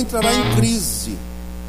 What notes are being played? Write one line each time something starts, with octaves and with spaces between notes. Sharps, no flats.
G#3
A#2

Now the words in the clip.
entrará em crise,